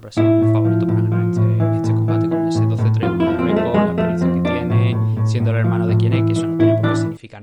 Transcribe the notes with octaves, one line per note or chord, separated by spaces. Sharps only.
A2 E4
A2
F3
A2
F3
A2
E3
A2
E3
E3
A2
A2
F2 F4
E4
F3
C4
F2 G#3
A3
F2 G#3
F3 A3
F2 C4
F3 D4
A2
A2
A2
A2
F3
A2
E3
E3
A2 E4
E3 D4